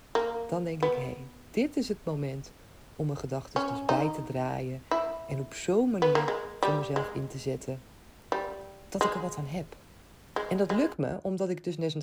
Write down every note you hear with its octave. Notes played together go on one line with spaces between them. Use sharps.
A#3
B3
C#4
D#4
E4
B3
A#3
G#3
G3
G#3
G3
G#3
G#3
G#3